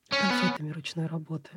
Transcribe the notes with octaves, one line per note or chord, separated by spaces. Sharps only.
C#4
B3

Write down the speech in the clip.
конфетами ручной работы.